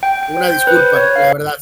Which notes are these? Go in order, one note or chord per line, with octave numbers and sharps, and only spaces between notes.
G5
G5
C5
G6
B4
C#5
F5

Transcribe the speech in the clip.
una disculpa, la verdad.